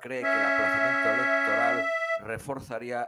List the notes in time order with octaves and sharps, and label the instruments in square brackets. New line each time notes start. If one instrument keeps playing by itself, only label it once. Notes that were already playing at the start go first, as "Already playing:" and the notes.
[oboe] C#4 [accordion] E5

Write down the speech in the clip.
cree que el aplazamiento electoral reforzaría